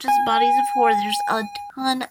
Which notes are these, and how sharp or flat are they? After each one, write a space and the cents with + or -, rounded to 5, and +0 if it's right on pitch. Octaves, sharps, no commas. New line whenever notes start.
G#5 -25